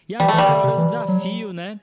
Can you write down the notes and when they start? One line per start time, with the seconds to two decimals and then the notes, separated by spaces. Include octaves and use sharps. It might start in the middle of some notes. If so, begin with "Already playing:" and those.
0.20 E3 G3
0.28 A3
0.33 E3
0.38 G3
0.49 D3
0.64 C3
0.78 E3
1.08 F#3